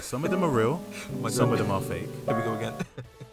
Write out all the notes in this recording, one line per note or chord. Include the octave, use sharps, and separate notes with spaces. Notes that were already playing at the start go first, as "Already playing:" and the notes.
G3 G#3 B3 G#4 D5 D#5
C#3 G3 B3
B2 D3 A#3 F#4 G4 C#5
A3 C#5 D#5 F5 F#5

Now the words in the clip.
some of them are real, Oh some of them are fake. Here we go again.